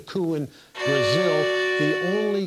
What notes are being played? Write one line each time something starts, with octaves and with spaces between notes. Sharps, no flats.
F#4 D5